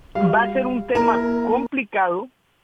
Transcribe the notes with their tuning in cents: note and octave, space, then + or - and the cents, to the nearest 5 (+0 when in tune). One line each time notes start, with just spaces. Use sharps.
G3 +30 F#4 +0 F5 -15
A#3 +40 E4 +0 A#4 +0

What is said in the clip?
va a ser un tema complicado,